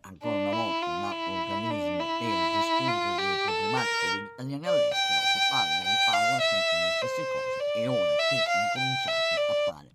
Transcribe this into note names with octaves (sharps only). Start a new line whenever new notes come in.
D4
E4
F4
E4
D4
E4
E4
F4
G4
A4
A#4
D5
G5
G5
F5
E5
C5
D5
D5
E5
F5
G5
E5
D5